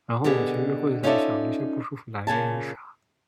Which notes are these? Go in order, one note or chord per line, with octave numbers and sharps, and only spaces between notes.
B2 D3 B3 G4 G#4
C#4 D#4 F4 A4 D5 E5
A#2 C#3 G#5 A5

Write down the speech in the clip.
然后我其实会在想，这些不舒服来源于啥？